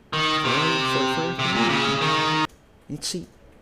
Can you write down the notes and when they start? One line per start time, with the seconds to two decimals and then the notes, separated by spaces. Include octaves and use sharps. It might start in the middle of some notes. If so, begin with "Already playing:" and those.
0.13 D#3
0.44 C3
1.39 C3
1.55 A#2
1.70 C#3
2.01 D#3